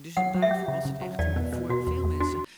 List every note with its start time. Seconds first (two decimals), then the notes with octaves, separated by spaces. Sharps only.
0.17 F#3 F#5
0.35 F#3
0.42 E5
0.51 G4
0.68 C#3
0.85 C#3
1.02 F#3
1.19 E2 D5
1.36 B2
1.53 B2
1.70 B2 F#4
1.87 E2
2.04 E2
2.20 D4 F#4